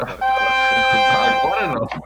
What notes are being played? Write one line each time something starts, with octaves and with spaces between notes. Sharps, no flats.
C5 G5